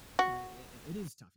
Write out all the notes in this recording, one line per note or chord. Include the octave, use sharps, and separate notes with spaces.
F#4